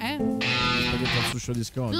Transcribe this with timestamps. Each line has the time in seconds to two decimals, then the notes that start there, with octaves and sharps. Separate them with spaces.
0.19 A3 C4
0.42 B2
0.61 E1
1.06 G2 A#2